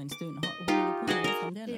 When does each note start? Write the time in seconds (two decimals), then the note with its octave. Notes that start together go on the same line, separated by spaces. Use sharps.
0.11 D6
0.43 D#5
0.68 D#4 F4 G4
1.07 F#4 G#4 D5 D#5
1.24 A#4 A#5